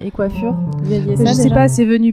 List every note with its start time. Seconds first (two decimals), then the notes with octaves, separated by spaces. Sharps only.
0.19 G3
0.35 F#3
0.51 F3
0.67 D3
1.08 C3
1.15 C#3
1.27 D3
1.39 D3
1.51 C3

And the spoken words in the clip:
et coiffure, vous aviez ça je sais déjà pas, c'est venu